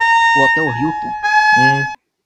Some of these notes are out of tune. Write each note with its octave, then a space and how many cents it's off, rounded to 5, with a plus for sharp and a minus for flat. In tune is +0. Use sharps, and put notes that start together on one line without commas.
A#5 -20
G#5 +35
G#5 +45